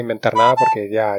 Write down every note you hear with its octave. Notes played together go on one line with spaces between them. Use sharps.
B5
A5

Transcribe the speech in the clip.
inventar nada porque ya,